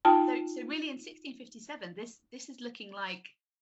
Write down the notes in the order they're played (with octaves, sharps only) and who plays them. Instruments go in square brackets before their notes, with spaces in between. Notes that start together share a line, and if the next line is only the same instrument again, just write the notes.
[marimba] D#4 F4 G5 A5